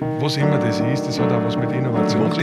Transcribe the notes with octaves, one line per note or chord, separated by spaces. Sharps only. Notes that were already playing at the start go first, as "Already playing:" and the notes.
D#3
F#3 A3 D4
D#3
F#3 A3 D4
D#3
F#3 A3 D4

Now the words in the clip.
was immer das ist, das hat auch was mit Innovation zu tun.